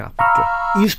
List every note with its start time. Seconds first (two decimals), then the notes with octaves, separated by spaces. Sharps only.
0.19 F5 A#5 B5 C#6 E6 F6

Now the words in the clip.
África. Isso